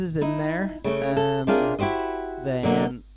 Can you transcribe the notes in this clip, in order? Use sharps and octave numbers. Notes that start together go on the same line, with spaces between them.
D#4 E4
C#3 A3 C#4
A4
C3 C#4 D4 F4 G#4 A#4
E4 F#4 G4 C5 D#5
D3 F#3 A#3